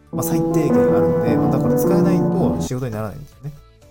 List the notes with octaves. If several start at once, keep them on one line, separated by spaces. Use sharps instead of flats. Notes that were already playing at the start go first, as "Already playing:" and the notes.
E3
E3
F4
B3
E3
E3
D3
D3
B3
F3
D3
D3
E2